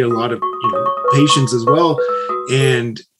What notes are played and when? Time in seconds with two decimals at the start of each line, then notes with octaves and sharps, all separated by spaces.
0.11 F#4 D#6
0.42 F#4 C#6
0.53 D#6
0.64 C#6
0.73 C#5 D#6
0.86 C#6
0.97 D#6
1.04 B4 C#6
1.19 D#6
1.29 C#6
1.36 E4
1.67 B4 C#6
1.98 B4
2.09 E6
2.29 F#4 D#6
2.61 A4